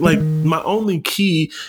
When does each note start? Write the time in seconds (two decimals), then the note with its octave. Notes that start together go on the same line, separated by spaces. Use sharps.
0.05 G3
0.13 G#3
0.20 D#3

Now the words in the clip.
Like my only key